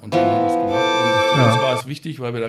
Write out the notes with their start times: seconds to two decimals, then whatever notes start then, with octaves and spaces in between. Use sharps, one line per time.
0.12 E3 F3 B3
0.71 A4 C5 D6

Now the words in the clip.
Und dann hat er es gemacht und für uns war es wichtig, weil wir da